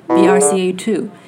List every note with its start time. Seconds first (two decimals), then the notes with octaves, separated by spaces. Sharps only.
0.09 B2 E4
0.28 C#3 G#4
0.41 D3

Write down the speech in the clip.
BRCA2、